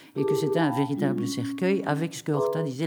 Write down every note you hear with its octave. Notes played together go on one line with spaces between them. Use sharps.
E4 G4 G#4 A#4 A5 D6
F5 G5 A5 B5
G3 G#3 D4 F4
C#4
G#4 B4 E5 A#5 C6 D6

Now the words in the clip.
et que c'était un véritable cercueil, avec ce que Horta disait